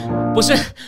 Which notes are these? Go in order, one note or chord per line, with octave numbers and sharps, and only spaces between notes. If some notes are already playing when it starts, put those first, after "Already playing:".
Already playing: A#2
F3 A#3 D4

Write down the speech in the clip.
不是，